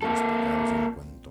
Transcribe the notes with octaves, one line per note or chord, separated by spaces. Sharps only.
A#3 A4